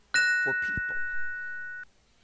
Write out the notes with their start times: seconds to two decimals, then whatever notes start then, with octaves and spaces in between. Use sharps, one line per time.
0.14 F#6 A#6 E7